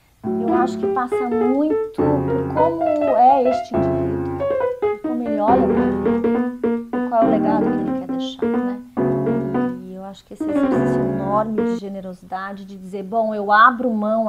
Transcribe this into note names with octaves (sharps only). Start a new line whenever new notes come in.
A2 F#3
E4
F4
G4
G#4
A4
G#4
A4
F2 C#3 F#3 A4
A#4
B4
F5
E5
E5
D#5
F5
E5
F5
F2 C#3 F3 E5
C#5
C5
B4
G#4
D#4
D4
E2 B2 G3 C4
A#3
B3
A#3
A#3
B3
A#3
B3
D#2 D#3 G3 C4
D4
A#3
B3
C4
C4
A#3
B3
D2 C#3 F#3 B3
A#3
B3
D#4
D4
C#4
C4
D2 C#3 F#3 B3
A#3